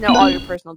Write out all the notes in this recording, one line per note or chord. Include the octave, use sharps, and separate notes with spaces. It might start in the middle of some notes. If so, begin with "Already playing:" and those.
B3
B4
C#4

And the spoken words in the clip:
know all your personal